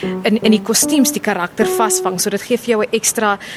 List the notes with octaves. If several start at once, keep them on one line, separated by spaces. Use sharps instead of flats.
F#3
G3
D4
F#4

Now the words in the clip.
in in die kostuums die karakter vasvang. So dit gee vir jou 'n ekstra